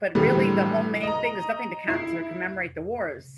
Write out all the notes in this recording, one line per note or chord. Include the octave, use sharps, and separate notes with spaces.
A2 D3 E3 G3
D#5 A#5
E4 C7